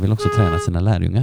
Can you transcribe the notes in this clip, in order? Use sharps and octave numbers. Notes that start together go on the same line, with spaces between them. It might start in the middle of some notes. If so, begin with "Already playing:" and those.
G#4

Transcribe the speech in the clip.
vill också träna sina lärjungar.